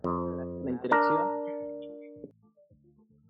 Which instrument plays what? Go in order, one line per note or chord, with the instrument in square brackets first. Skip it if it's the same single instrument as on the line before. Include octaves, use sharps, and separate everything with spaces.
[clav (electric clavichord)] F2
D4 A#4